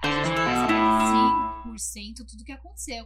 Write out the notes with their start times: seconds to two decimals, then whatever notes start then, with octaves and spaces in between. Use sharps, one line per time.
0.04 D3 C5
0.25 E3
0.36 A4
0.46 B2
0.68 A2 E4
1.00 E4